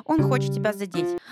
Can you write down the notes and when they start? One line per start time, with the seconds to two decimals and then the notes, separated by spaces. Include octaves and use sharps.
0.19 C#3 G3
0.94 F3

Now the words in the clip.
Он хочет тебя задеть.